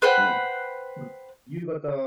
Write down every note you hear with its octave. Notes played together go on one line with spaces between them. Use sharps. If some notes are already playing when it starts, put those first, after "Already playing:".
B4 C5 F#5 G5